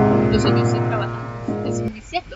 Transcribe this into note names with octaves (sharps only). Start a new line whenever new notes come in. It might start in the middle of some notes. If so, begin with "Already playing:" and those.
Already playing: G#2 C3
A#2
A#2
G#2
A#2